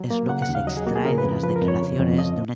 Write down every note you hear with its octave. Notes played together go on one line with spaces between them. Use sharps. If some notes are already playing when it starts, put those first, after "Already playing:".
Already playing: F#3
A#3
C#3 F#5
F#5
D#2
F5
F#3 D#5
G#4
A#3 F#4
G#4
C#3 A#4
B4
F2
F3 B4
A#4
F2
C#5
C#3
F2
F3 D#5